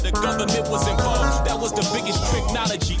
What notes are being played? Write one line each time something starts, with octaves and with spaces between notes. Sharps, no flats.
G#3
D2 A3
D2
C#3
D2 B3
B3
C#3 C#4
C#3
G#2 G#4
G#4
F#3
G#4
G#2
B4
G#2